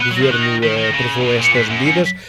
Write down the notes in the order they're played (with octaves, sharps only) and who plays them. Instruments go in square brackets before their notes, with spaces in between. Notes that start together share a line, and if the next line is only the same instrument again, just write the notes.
[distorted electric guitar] B3 [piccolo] F#6
[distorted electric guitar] F#3
[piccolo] A#6
[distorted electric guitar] F3
[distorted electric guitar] D#3 [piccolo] F#6
[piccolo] A#6
A#6
[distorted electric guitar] D#3 [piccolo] B6
[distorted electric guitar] D#3
[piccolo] A#6
[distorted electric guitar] C#3
C#3
B2
[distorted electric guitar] A#2 [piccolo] C#7
[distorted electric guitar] G#2 [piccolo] B6
[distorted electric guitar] F#2
[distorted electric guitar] F#2 [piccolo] C#7
[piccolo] B6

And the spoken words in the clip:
Governo eh, aprovou estas medidas.